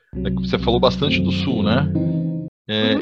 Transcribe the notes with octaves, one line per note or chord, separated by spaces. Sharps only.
C2 C3 F#3
C2 C3 F#3
F#2 D#3 F#3 A3 C4
F#2 D#3 F#3 A3 C4
C#3 E3 C4 D#4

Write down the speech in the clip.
é que você falou bastante do Sul, né? É, uhum.